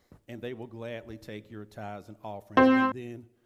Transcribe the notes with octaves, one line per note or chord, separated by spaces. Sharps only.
C4